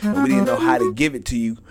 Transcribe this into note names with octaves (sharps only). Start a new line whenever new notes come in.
G#3
C#4
G3
C5
E4
F#4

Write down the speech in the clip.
and we didn't know how to give it to you.